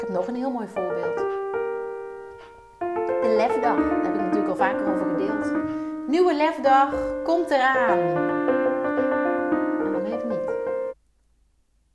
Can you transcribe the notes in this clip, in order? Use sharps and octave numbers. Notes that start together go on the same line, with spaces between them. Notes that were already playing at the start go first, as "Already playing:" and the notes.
Already playing: A#4
D5
A#4
A#4
G4
A#4
F4
A4
C5
C5
A#4
A4
D4
D#4
F4
F4
D#4
C4
D4
D#4
D4
C4
D4
D4
D#4
D4
C5
C5
F4
D4
D4
C4
C4
D4
C4
D4
F4
D4
D#4
A#4
C5
D5
C5
A#4
C5